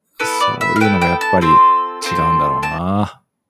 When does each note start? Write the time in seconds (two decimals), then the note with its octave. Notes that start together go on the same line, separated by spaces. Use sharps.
0.20 B3 E4 A4
0.40 D5
0.61 E5
0.76 F5
0.80 B3 E4 A4 G5
1.02 G5
1.21 A5
1.41 C4 F4 A4
2.02 C4 F4 A4
2.63 C4 A5